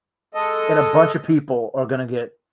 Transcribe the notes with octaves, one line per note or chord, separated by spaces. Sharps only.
G#3 A4 D#5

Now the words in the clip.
and a bunch of people are gonna get